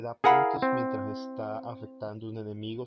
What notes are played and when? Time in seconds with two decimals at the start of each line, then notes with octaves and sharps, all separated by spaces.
0.24 E4 G#4 A#4 F5 F#5 B5
0.62 C4